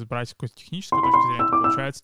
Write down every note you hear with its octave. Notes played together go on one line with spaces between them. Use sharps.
C6
B5
C6
E6
D6
E6